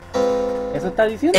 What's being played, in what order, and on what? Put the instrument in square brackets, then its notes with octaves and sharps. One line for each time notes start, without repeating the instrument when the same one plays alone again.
[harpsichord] G#2 C4 F4 B4 A#5